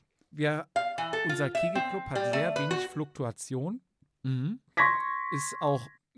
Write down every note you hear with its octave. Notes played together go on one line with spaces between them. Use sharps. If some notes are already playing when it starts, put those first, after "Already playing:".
F5
E3
A4
F4
E5
C4
G3
A3
B4
F#4
C6 C#6 G#6 A#6 B6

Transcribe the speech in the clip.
wir, unser Kegelclub hat sehr wenig Fluktuation. Mhm. Ist auch,